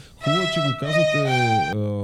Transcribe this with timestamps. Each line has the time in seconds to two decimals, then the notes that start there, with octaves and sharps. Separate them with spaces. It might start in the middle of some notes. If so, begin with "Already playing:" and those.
0.23 E5
0.89 D#5
1.29 G5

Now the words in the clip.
хубаво е, че го казвате а,